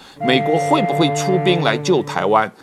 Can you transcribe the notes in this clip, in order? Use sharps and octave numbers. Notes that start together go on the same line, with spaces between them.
D3 F5